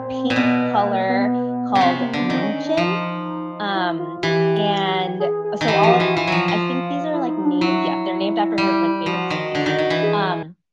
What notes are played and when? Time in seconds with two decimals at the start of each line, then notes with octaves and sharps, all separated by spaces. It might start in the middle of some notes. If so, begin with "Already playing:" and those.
Already playing: A#2 C4
0.30 A#2
0.36 B2 B3
0.84 A#3
1.09 B3
1.21 B3
1.70 B3
1.75 C#3
1.81 C3 C4
1.93 B3
2.05 A#3
2.13 D3 B3
2.29 D#3 C4
2.42 C#4
2.54 C#4
2.66 D4
2.77 F3 D#4
3.67 F4
3.74 E4
3.99 F4
4.23 E3 G4
5.20 G#4
5.44 G#4
5.61 D#3
5.68 E3 G4
5.83 F3 G4
5.92 F#4
6.00 E3
6.16 E3 F4
6.27 F3 F#3
6.48 F3
7.13 E4
7.29 D#4
7.45 D4
7.61 F#3 E4
8.58 G3
9.06 F3 F#4
9.30 D#3
9.55 D3
9.66 D#3
9.78 D#3
9.90 E3
10.03 G#4